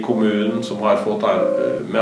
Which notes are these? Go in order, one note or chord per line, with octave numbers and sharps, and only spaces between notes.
C5
C5
C#5
C4 D#4 F#4 C5